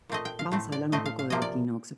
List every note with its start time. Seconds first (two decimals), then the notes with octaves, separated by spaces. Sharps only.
0.09 A#2 A3 C4 D#5
0.25 G5
0.39 F5
0.52 A2 A3 C4
0.72 D5
0.92 A2 A3 C4 D#5
1.06 F5
1.19 F5
1.30 C3 F3 A#3 D#5
1.42 D5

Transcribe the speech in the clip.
Vamos a hablar un poco del equinoccio.